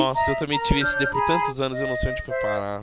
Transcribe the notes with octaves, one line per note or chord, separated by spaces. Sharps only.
D#5 E5 A#5
A#4 A#5
D4 C#5 F6 G6
G#4 A#5 B5
D#5
C5 E5